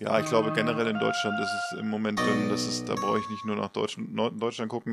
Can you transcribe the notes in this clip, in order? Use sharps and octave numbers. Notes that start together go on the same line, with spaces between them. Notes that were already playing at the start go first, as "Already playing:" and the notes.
D#3
F5
B1 D5 D#5 G5 A#5 C#6
C#5